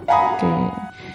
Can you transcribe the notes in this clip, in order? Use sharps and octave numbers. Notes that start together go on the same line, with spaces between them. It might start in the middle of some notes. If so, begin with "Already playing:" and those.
F5 F#5 G#5 A#5 B5 D#6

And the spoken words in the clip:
que